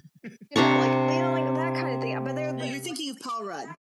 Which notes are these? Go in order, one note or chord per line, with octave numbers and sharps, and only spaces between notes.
C3 D4 A#5 C#6